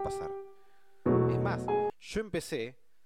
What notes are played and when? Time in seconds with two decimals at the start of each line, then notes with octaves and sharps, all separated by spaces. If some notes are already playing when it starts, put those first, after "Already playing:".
Already playing: G4 G5
1.06 E2 B2 F#3 A3
1.68 G#4 G#5